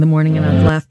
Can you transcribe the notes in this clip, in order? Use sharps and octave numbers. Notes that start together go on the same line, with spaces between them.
G2 F3 A3 C4